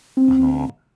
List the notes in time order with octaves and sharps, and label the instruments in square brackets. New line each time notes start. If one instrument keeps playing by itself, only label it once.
[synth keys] C4